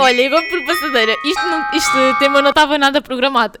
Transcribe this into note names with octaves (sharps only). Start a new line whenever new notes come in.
C#7 D#7 G7
B6
D#6 A#6
C#6
G#5 E6 G6
D6 D#6 F6 C#7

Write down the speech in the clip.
Olha, agora por passadeira, isto, não, este tema não estava nada programado.